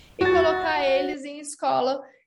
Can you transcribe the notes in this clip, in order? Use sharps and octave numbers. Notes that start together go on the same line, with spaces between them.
F#4 A6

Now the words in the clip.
e colocar eles em escola